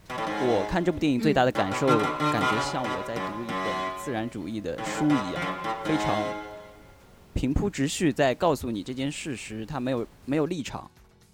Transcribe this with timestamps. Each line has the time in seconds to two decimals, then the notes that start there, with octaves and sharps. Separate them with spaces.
0.10 B2
0.18 A2
0.27 G#2
1.55 A2
1.71 B2
1.88 D3
1.99 C#3
2.03 B2
2.20 D3
2.41 B2
2.52 C#3
2.84 B2
3.16 F#2
3.49 F#2
4.78 A2
4.86 G#2
4.95 A2
5.10 B2
5.36 F3
5.42 F#2
5.64 A2
5.85 G#2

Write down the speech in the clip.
我看这部电影最大的感受，感觉像我在读一本自然主义的书一样，非常平铺直叙，在告诉你这件事实，它没有没有立场，